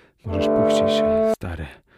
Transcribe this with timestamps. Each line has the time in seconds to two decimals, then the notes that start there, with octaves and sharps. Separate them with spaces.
0.28 G2 D3 A3